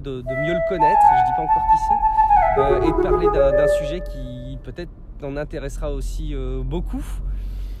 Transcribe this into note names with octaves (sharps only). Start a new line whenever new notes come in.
E5
A5
G#5
F#5
A5
A5
G#5
A5
A5
G#5
F#5
E5
G#4
F#4
E4
F#4
G#4
G#4
C#5
D5